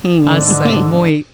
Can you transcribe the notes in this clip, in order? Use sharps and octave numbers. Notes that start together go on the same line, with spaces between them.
G#2 D3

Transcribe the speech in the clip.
Hmm. As sy mooi.